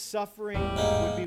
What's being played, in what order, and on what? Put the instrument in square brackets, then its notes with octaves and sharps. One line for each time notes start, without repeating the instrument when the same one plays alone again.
[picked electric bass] E1 A1 E2 [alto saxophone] G3
[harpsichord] G#2 A#3 D#4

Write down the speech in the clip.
suffering would be